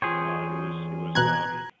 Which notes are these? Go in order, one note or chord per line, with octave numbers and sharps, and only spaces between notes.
E2 F4 G#4 C5 C#5 G5
B2 A#5 F#6 G#6